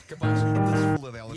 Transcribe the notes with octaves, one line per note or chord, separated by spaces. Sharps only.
A2 D#3
D#3
G3
D#3